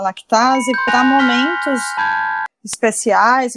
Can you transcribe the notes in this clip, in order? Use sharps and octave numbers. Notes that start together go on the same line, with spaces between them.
B5 C#7
C6 G6
G#5 F#6 A#6 F7
F6 B6 G7
A5 B5 G6 G#6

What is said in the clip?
lactase, para momentos especiais.